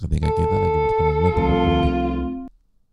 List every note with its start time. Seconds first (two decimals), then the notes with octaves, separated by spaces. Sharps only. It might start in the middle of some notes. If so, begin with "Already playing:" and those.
0.23 A4
1.35 C2 F3 A3 C4 F4